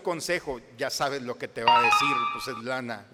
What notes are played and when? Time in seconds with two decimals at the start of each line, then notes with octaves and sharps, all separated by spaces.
1.68 A#5
1.76 E6
1.84 G#5
1.92 D#6
2.01 D6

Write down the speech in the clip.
consejo? Ya sabes lo que te va a decir, pues es lana,